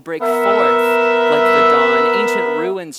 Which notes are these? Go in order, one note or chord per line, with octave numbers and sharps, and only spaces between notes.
B3 A#4 E5